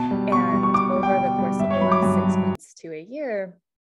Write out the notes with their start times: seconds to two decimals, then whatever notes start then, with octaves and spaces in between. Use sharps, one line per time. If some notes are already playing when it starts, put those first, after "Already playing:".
Already playing: B2 A5
0.11 G3
0.32 B2 C#6
0.53 G3
0.63 C#6
0.74 B2 D6
0.96 G3
1.03 G5
1.17 B2
1.39 G3
1.59 G2 E5
1.70 C#5
1.81 F#3 B5
1.92 D6
2.03 G2
2.24 F#3